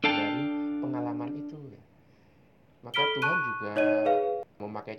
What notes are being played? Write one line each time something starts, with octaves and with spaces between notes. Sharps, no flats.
D4 A4 F5 G5 A5
A4 B5 F6 B6 D7 G7
A5 C#6 F#6 D#7
D#4 C#5 D#5 D#7
G#4 B4 F5